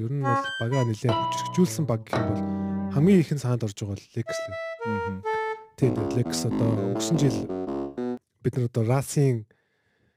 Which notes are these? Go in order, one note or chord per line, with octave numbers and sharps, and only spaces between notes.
C#4
G6
B5
B1 E4 B5
A2
F#2 D#3 E3 G3
E5
E5
A#4
A4
B1
C#2
E2
G#1
G2
A2
F#1
F#2
C#2
B2